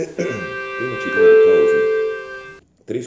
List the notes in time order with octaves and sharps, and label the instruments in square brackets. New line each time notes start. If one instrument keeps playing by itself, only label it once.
[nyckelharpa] G4 C5
[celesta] A4 G6